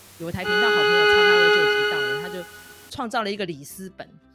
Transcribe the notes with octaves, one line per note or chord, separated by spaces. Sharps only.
G#4 F#6